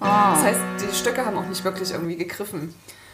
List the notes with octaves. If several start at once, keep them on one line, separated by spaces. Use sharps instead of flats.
B2 F#3 F#4 D5 E7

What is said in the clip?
Das heißt, die Stöcke haben auch nicht wirklich irgendwie gegriffen.